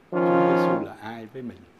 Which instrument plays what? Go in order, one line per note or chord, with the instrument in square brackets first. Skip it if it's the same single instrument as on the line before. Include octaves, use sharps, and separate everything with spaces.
[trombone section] D#3 C#4 F4 [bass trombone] F3